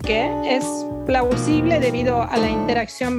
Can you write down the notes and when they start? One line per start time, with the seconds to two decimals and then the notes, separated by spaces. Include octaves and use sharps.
0.04 D4 F#4 G#4
1.31 B2 D#3 F3 A#3 C4
2.35 D#2 G#2 D3 F3 A3 A4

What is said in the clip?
qué. Es plausible debido a la interacción